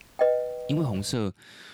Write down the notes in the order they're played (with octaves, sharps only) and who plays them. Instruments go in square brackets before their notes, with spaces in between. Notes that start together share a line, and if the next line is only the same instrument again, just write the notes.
[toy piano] B4 D#5 G5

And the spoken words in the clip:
因为红色